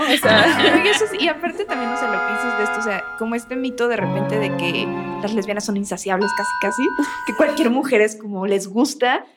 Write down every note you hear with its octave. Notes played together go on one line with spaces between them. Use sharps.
G#2 D#3 F3 C#4 E4 F#4
E4
G#4 A4 B4 D#5 F5 F#5
B3 G#4 F5 F6
B4
C#3 F#3 E4 G#5 A#5
C5 A5
G3 F4 A5
A#5 B5 F#6 G6